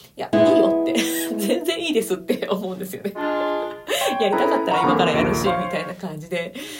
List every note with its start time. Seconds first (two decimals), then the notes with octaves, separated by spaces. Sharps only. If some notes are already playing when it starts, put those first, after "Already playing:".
0.33 G#3 B3 E4
3.16 G#3 D4 F4
4.01 C#5 G5 C6
4.33 C#4 E4 G#4 A4 B4 A#5
4.70 F#5 A#5 B5 C#6 F6
4.83 E2 D3 A#3 C4
5.13 A#1 D#2 D3 A#3 F4 D7
5.46 C5 C#5 F5 C6 C#6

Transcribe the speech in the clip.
いやいいよって。全然いいですって思うんですよね。やりたかったら今からやるしみたいな感じで、